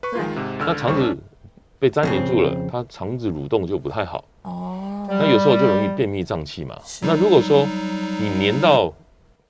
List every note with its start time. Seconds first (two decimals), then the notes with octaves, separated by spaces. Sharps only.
0.03 B4 C#6
0.15 D#3 G#3 F4
0.36 G#2 C3
0.59 C#2 D3 E6 F6
0.87 G1 D#2 G3 C5 C#6
1.00 C#4 D4
2.03 F2 C#3 C4
5.09 G3
7.03 F#3 G3 D#4